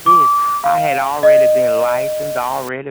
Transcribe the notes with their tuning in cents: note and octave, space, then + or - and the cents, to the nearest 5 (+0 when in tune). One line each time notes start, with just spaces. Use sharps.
D6 -20
F5 +0
D#5 -20